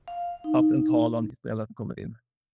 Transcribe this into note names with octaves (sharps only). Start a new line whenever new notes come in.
F5
D#4